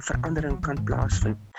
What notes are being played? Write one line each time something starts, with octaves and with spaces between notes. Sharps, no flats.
B2
C#3
D#3
F#3
D#3
G#2
B2
G#2
F#2
G#2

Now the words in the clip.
verandering kan plaasvind.